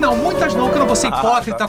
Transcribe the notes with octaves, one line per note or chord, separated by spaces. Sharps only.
E2 D5
C#3 F#3
G#2 C#5
F#3
B4
A2 D5
E5
F#3 D5